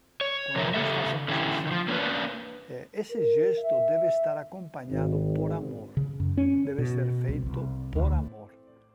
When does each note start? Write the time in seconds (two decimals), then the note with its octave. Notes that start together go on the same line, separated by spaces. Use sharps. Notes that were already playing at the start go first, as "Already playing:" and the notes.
0.21 C#5
0.55 F2 C3 F3 A#4 E5
0.74 C#3 G#3 G4 A4 E5
1.28 D3 E3 C#4 E4 G4
1.67 D#3 F3
1.88 A#3 C#4 D4 B4
3.11 A#4
3.59 E5
4.89 G#1
5.97 C#3
6.20 F#2
6.37 C#4
6.78 B2
7.28 C2
7.46 C2
7.96 D2